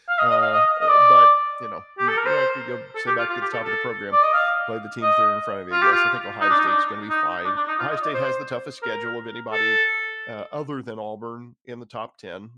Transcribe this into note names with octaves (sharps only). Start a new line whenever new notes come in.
F5
D#5
D#5
F5
D#5
D#5
D5
G4
A4
A#4
C5
A4
G4
F4
F4
G4
A4
A4
D5
D#5
F5
D#5
F4
G4
F4
D#4
D4
D#4
D4
D#4
D4
D4
D#4
F4
D#5
D5
C5
A#4
A4